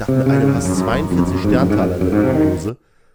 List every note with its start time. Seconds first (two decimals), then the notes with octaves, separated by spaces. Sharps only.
0.08 C3
0.26 C#3
0.43 C#3
0.54 F#2
0.65 F#2
0.77 F#2
0.93 F#2
1.11 F2
1.27 F#2
1.44 G#2
1.53 F2
1.61 F#2
1.70 G#2
1.78 F#2
2.01 F#2
2.12 G#2
2.23 C3
2.35 D#3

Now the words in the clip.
dachte mir, Alter, du hast 42 Sterntaler in der Hose.